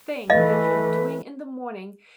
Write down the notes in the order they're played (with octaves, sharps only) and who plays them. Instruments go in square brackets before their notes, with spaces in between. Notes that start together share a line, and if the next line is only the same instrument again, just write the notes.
[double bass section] E3 A3 [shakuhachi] B4 [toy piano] D#5 F5